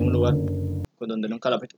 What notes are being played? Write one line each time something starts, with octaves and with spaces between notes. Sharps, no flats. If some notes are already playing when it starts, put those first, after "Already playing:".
Already playing: F#1 D3
F#1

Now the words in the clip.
un lugar con donde nunca la has visto.